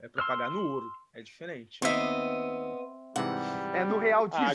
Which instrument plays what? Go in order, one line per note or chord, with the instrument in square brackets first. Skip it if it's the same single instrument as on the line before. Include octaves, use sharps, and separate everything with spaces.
[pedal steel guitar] C6 E6 F6
[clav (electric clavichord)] D#2 [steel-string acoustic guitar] B3 D#5 [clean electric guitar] C4 E5
[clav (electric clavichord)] G#2 C3 E3 [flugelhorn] G3 [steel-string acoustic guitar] F#5